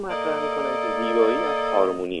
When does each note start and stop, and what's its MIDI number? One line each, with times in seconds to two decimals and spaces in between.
0.10 2.03 58
0.10 2.03 69
0.10 2.03 74
0.10 2.03 75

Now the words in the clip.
مطرح می‌کنن که زیبایی از هارمونی